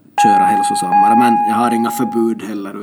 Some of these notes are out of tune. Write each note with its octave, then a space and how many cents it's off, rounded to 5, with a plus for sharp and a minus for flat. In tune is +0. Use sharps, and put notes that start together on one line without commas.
G#5 -20
G#5 -10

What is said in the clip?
köra hälsosammare. Men jag har inga förbud heller